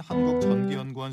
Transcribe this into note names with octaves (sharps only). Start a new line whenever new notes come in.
E2 B3
G3